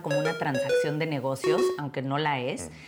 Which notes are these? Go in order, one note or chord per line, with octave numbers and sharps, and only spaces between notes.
C#5
A#4
C#5
B4
F#4
F#4